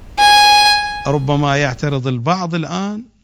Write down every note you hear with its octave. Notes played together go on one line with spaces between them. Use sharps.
G#5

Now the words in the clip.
ربما يعترض البعض الآن